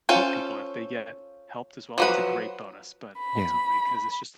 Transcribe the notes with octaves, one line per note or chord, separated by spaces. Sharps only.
C#4 F4 A4 C5
F3 F#3 B4
B5